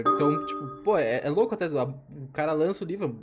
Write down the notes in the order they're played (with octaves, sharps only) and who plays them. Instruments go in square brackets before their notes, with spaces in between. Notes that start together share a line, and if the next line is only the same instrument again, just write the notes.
[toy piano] D4 G4 D5 D#6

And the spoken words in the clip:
então, tipo, pô, é, é louco até. A, o cara lança o livro,